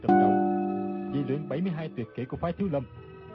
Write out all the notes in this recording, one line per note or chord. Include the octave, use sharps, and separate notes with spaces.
G3 D4 F4 F#5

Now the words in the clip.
trầm trọng, vì luyện 72 tuyệt kỹ của phái Thiếu Lâm,